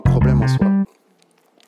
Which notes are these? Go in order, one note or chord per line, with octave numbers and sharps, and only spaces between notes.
F1
C#2
C3
G3